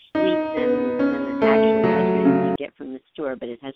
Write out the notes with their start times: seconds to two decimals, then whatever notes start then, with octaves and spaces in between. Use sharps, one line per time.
0.15 D#4
0.57 B3
0.99 C#4
1.42 A3
1.83 F#3
2.25 C#3